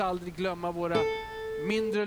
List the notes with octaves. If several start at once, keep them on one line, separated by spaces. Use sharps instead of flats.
A4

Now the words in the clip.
aldrig glömma våra mindre